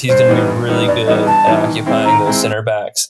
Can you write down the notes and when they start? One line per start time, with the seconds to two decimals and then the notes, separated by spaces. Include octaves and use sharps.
0.08 G2 C5
0.28 E3 G3 B3 D#4
0.48 G2
0.67 E3 G3 B3 D#4
0.87 G2 D5
1.07 E3 G3 B3 D#4 D#5
1.26 G2 A5
1.46 E3 G3 B3 D#4
1.67 D#3
1.86 G#3 C4 E4
2.05 D#3 A#5
2.25 G#3 C4 E4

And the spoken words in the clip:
he's going to be really good at occupying those center backs.